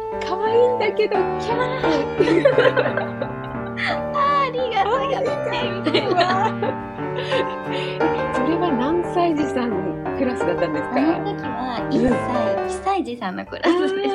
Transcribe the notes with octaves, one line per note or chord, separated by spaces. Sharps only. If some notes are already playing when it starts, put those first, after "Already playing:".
Already playing: A4
G3
A2
G3
D#2 F#4
D3 G3
D#2 A#4
D3 G3
C2 C5
A#2 G3
C2
A#2 G3
D#2 D5
D#3 G3
D#2
D#3 G3
C2 D5
A#2 G3
C2
A#2 G3
G2
D3 F#3
G2 C5
D3 F#3
D#2 A#4
C5
D#3 G3 C5
A4
D#2 A4
D#3 G3
F#2 G4
D#3 G3
F#2 F#4
G4
D#3 G3 A#4
C5
G2 C5
D#3 G3
G2
D#3 G3
A2 C5
D5
G3
F#4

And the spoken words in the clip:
可愛いんだけど、キャーっていう。ありがとうやめてみたいな。え、それは何歳児さんクラスだったんですか？あの時は1歳、1歳児さんのクラあスです。